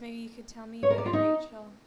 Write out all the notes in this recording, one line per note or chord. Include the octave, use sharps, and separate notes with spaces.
C#5
A#4
D5
F4
D#4